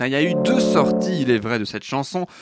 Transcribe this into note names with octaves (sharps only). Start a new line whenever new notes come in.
F#3 A3 D4 F#4 C5